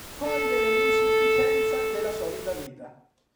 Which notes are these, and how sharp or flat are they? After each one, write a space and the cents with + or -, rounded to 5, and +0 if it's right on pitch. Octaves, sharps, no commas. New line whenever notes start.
A4 -5